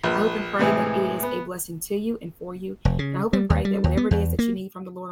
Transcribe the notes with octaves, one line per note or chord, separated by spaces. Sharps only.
A#1 B4 F#6
A2 C3 E3 G#3
B3
F1
C#3
G3
D#2
G3
D#2
B3
E2
A#3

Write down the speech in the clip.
I hope and pray that it is a blessing to you and for you. And I hope and pray that whatever it is that you need from the Lord